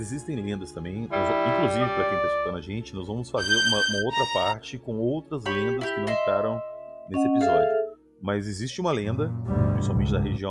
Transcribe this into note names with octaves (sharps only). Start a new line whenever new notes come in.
G3 E4
D5
G6
A#5
G4 C#5 B5
E4 G4
D#5 E5 C6
C#4 D#5 F#5
G#4 A4 E5 F5
F#2 A#2
A1 D2 G2 B2 D3 G3
C#2 G#2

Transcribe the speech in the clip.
existem lendas também. nós- inclusive, para quem está escutando a gente, nós vamos fazer uma, uma outra parte com outras lendas que não entraram nesse episódio. Mas existe uma lenda, principalmente da região